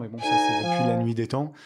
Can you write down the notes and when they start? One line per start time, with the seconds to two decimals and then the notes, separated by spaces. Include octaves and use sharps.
0.22 D2 D#4 G#5
0.63 F3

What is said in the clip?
Mais bon, ça c'est depuis la nuit des temps.